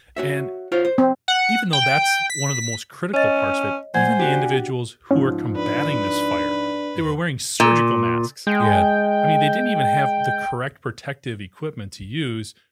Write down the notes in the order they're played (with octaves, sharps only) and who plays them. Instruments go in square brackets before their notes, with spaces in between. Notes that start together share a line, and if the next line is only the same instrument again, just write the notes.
[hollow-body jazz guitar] F#4 C#5 E5
F4 C5 C#5
C5
[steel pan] C4
[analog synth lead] F#5
G5
B6
[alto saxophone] C#4 [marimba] C#5 D#5 A6
[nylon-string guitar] A#2 [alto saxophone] C5 [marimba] F#5 G#6 [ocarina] G#5
[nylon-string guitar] D4 F#4 G4
[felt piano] G#2 F3 [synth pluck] C#4
[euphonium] D4 [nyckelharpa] B4
[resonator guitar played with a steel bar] A#2
[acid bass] G#3 [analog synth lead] G5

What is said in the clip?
and even though that's one of the most critical parts of it, even the individuals who are combating this fire, they were wearing surgical masks. Yeah. I mean, they didn't even have the correct protective equipment to use